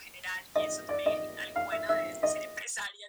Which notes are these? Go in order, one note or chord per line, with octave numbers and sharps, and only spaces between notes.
D#5
D5
D#5
F5
E5
E5
D#5